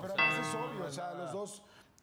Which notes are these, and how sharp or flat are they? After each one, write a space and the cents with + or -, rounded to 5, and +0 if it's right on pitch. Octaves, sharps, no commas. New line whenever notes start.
D#3 -10 E5 +15